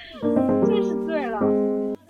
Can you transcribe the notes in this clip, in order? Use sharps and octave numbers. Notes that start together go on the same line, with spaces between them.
A#3 D4
C4 D#4
G#3 C4
G3 A#3
G#3 C4